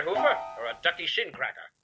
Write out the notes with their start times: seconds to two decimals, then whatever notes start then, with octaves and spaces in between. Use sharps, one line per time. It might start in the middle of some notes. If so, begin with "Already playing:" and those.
0.15 E5 F#5 G5 A5 A#5 D#6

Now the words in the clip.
hoofer or a ducky shin cracker.